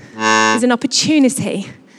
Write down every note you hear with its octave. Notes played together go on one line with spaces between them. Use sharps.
A2